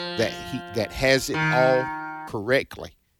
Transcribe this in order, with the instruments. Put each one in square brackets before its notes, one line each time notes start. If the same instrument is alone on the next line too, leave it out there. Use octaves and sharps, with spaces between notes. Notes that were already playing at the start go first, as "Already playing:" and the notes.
Already playing: [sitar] F3
D#3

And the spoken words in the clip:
that he that has it all correctly,"